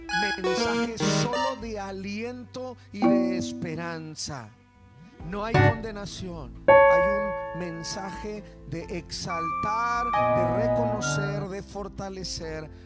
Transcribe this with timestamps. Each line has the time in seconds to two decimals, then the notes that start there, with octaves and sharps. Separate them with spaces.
0.09 G#5 F#6 G#6
0.44 F#4 B4
0.57 A#3 A#4
1.00 D#3 G3 G#3
1.33 D5 A#5
3.02 B3 E4 D5
5.54 G#2 C#3 D4 F#4
6.68 C#5 A5
9.30 D6
10.13 A#2 B3 D#5 G#5
11.03 D3 F6